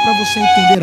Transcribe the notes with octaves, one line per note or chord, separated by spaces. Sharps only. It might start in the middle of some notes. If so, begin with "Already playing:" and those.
Already playing: G#5
F#5